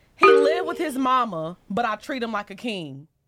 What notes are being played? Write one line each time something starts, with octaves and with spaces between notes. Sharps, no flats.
G4 A#4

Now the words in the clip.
he lived with his mama, but I treat him like a king.